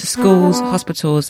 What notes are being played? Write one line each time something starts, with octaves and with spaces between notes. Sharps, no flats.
B3
G4
D4
B3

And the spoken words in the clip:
as schools, hospitals,